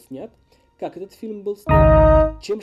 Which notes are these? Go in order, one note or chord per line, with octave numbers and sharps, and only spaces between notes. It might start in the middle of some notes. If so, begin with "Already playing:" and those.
G#1 C#2 D#4 A#5 D#6